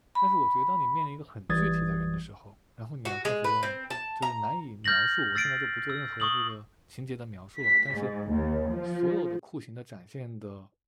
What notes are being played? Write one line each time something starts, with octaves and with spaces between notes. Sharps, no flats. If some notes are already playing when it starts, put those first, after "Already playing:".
B5
A1 E3 G3 D#6 G#6 A6
F#4
G#3
B4
C4
A5
A#5
F6 G6 A6 A#6 F#7
E6 A6 C7 D7
E6
C#6 D#6 F#7
B6
G#2
D#2
F3